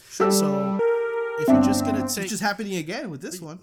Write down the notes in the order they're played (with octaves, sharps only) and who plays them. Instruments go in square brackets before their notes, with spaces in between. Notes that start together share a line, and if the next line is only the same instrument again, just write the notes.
[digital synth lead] G3 [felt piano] G4 A4 E6
[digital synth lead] A#4
[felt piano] G1 D4 E5 [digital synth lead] C4